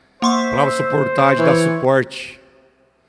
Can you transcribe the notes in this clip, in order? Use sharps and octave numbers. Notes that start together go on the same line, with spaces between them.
A#3 C5 E5 C6 C#6
E3 C#5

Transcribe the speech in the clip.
A palavra suportar é de dar suporte.